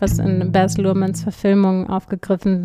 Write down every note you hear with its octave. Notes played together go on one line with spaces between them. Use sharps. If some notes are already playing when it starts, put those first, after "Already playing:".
A2 E3